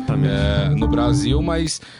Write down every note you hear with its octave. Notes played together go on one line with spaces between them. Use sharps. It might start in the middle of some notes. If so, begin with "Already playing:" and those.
Already playing: C4
D3
D2
D3
C2 D4
C3
C2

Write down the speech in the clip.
é, no Brasil, mas